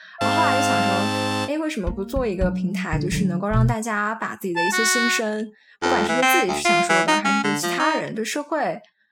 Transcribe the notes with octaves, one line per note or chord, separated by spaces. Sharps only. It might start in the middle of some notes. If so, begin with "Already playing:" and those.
G#2 C4 F5 A5
A#3
G#3
F#3 D4
D3
D3 F#3
D1 B2
A5
F#4
F2
E3
C4
D2
F4
E3
D#4
C#4
D3
F3
D#4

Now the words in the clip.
然后后来就想说，哎，为什么不做一个平台，就是能够让大家把自己的一些心声，不管是对自己想说的，还是对其他人、对社会，